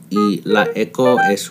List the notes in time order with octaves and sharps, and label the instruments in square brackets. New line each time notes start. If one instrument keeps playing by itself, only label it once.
[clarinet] G#4
A#4
C5
A#4
D5
G5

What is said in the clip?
y la Eco es